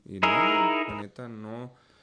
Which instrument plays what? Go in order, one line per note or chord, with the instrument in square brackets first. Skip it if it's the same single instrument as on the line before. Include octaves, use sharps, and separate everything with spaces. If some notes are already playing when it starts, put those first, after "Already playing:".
[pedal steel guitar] D#4 E4 G#4 A#4